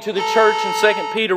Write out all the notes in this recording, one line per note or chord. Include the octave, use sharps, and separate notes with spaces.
A4 A#5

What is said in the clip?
to the church in 2 Peter